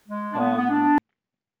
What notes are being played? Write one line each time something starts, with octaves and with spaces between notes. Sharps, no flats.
G#3
D4
B3
B3
D4